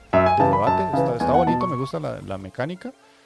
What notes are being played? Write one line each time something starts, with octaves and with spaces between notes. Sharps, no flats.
F#2 E5
G#5
C#3 E3 A5
B5
F#2 A5
C#3 E3
E2 G#5
F#5
B2 A5
C#6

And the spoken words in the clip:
de debate. Está, está bonito, me gusta la, la mecánica.